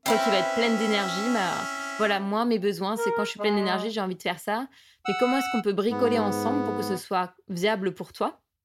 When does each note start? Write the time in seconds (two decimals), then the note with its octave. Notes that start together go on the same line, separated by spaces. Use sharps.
0.06 C4 C#4 E4 B4 E5
2.97 A#4
3.38 G#3
5.05 F#5 E6
5.90 G#2 B3